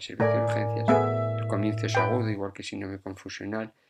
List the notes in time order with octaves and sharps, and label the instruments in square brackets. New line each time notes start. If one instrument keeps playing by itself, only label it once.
[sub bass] A2 [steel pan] A3 [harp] A#4 D5 G#5
[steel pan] A3 B3 G#4 [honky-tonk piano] E5
[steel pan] B4 G5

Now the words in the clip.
servicio de urgencias. El comienzo es agudo, igual que síndrome confusional,